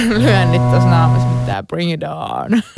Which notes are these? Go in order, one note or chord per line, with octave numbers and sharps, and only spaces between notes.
B2